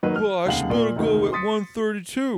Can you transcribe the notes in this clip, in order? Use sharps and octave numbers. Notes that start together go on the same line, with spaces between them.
D#3 F#3 A#3 B4
F6
F1 D#2 C#3 F5 F#5 F#7
A#2 A#3 D5
F1 D2 D#3
C6 D#6 A6 B6 C#7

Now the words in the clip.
Well, I should better go at 132.